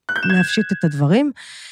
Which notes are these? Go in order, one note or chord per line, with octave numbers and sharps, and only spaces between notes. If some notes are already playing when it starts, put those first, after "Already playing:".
F#6
G6
E7
G#6
E7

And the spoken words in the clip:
להפשיט את הדברים.